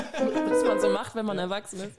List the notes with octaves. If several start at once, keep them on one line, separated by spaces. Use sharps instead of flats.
C4
D#4
B4
C5
B4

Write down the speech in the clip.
Was man so macht, wenn man erwachsen ist.